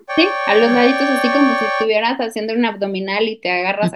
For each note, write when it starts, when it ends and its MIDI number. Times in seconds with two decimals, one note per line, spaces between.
0.09 1.82 73
0.09 1.82 74
0.09 1.82 79
0.09 1.82 85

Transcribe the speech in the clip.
sí, a los ah. laditos, así como si estuvieras haciendo un abdominal y te agarras mm.